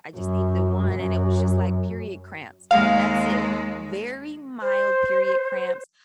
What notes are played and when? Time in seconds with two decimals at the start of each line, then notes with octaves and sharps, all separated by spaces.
0.17 F#2
0.91 F#2
2.71 D#2 G#3 F5
4.62 C5